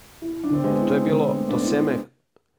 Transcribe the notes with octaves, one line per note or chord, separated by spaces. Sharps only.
E4
D4
D3 C4
G#3 B3
E4
D3
A3
B3 D4
E4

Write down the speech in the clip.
I to je bilo, to seme